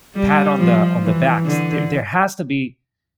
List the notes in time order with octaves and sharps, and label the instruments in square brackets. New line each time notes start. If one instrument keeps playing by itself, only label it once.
[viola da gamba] G3
F3
E3
D3